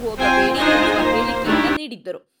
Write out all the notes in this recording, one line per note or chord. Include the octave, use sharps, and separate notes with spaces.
C4 F4 C5 G5 G#5
D4 D#4 F4 C5 D#5 G#5
A#3 C5
D#3 A3 D4 E4 G4